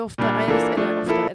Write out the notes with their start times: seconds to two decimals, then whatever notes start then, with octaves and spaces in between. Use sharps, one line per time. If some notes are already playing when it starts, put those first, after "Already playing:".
0.18 A#2 G3 D4
0.48 E3 A#3 D4 F4 A4
0.77 F3 A3 D4
1.06 F3 A#3 E4 A4